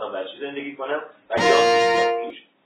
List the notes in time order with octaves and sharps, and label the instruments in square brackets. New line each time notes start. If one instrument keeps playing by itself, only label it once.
[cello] F4 A#4